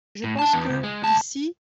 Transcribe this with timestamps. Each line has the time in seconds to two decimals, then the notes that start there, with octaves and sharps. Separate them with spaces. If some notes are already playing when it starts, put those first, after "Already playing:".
0.24 A2
0.39 D4 A5
0.53 E2 B3
0.69 C#2
0.83 G#3
1.02 D2 A5